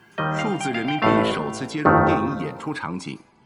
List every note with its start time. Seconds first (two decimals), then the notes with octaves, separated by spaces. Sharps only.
0.18 D#2 D#3 G3 D#5
0.39 F5
0.61 G5
0.74 F5
0.88 G5
1.02 A1 A2 A3 F5
1.85 G1 F2 D#3 A3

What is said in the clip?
数字人民币首次接入电影演出场景，